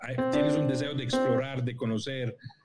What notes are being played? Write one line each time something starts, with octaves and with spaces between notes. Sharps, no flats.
C4
D4
C4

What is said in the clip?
tienes un deseo de explorar, de conocer,